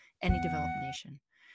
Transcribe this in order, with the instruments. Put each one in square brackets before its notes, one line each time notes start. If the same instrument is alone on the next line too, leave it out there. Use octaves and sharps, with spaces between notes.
[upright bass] E2 [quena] F#5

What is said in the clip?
any developed nation